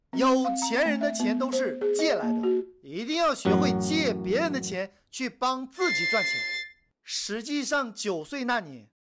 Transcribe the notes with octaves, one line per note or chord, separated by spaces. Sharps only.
C4
F5
A#5
A3
E5
B3
C5
G#4
D#5
A#3
F#4
A1 F#2 F#3 F#5
A6 C7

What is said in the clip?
有钱人的钱都是借来的，一定要学会借别人的钱去帮自己赚钱。实际上，九岁那年，